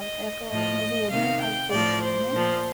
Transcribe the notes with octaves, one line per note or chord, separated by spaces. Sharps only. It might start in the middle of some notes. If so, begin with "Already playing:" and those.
Already playing: D#5
A2 F3 D#5
C3 D#3 F5
G5
A2 F3 D5
C5
A#2 F3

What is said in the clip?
jako mezi jedním až dvou týdny,